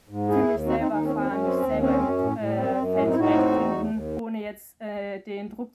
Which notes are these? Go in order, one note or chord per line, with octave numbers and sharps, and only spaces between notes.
G#2
D#2 E4 G#4
D#2
C4 D#4 F#4
C4 D#4
D#2
D#4
C4 C#4
C4
F#2 C#4
C4
D#2
C4 C#4
F#2
A2
A2
F#2 C4
F#2
A2 C#4
C4 D#4
A2 E4
D#4 F#4
C4
E2
D#2
D#2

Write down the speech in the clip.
für mich selber fahren, mich selber im äh, Feld zurechtfinden, ohne jetzt äh, den Druck